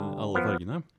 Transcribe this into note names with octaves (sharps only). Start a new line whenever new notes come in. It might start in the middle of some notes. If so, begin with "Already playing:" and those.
Already playing: G2 D3 G3
F3 B3